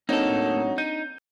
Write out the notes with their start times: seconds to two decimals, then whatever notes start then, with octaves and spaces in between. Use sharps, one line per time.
0.09 F#3 A#3 C4 D4 D#4 A4
0.78 D#4 G6 D#7